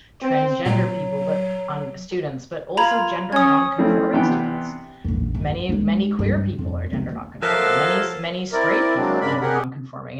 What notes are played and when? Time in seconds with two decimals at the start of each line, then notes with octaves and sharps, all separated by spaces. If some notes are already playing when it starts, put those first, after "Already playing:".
0.22 C4
0.66 A#2 F#3
2.77 F4 A#5 B5 G#6
3.32 C#4 D#6 G#6
3.78 F3 A3 C4 C#4 E4
4.13 C3 E3 B3 D4 G5
5.05 A#1 E2
5.35 F#2
5.69 G#3 D#4
6.19 G2
6.58 F2 F4
6.93 D#3
7.42 F3 F#3 A4 A#4 E5 F5 A5
8.52 C4 E4 A#4 D5
8.97 F#3 G#3 A#3 C4 D4
9.21 G2 C#3 D4 A#4 B5
9.41 G4 G#4 A#4 F#5